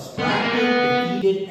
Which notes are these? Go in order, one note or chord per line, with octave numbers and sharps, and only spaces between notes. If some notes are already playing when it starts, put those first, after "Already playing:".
B3
G#4
A#3
B3